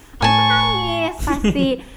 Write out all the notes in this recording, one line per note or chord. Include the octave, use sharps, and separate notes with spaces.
A2 G#5 A5 C#6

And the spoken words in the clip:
aku kan nangis pasti